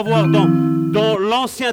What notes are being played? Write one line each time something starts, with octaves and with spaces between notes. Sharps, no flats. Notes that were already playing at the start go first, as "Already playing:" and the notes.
D#3
E4
C4
F3
E4